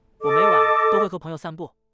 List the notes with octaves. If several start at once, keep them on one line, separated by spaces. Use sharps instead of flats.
A4 D#5 D6